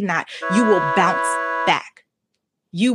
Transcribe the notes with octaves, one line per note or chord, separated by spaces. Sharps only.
E4 B4 C#5